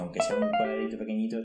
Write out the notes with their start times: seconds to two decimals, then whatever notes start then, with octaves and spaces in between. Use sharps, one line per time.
0.20 E5
0.31 B4
0.42 D#5
0.53 F5
0.65 G4